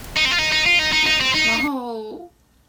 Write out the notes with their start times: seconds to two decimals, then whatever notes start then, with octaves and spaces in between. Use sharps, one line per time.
0.16 D#4
0.25 C4
0.31 F4
0.38 D#4
0.52 D#4
0.66 F4
0.79 D#4
0.92 D#4
1.06 D#4
1.20 C4
1.34 D#4